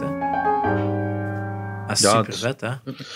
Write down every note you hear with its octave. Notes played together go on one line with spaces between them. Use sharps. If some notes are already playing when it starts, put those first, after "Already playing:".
Already playing: F2 C#4 C#5
G#5
G5
G#4 G#5
G#2 G3 G4 G5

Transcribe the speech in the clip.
Hè. Dat is Ja, super vet, hè?